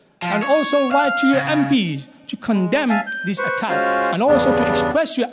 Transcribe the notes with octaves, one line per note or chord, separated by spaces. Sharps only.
F3
C#5
F5
F5
C#3
G#3
E5 F5 G#5 A5
G6
B4 C5 C#6
G#3 C#4 F4 F#4 C5 F5
E2 G2 C#3 G3 B3 D4